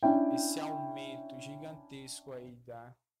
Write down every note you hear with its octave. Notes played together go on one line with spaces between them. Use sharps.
C#4 D4 E4 G5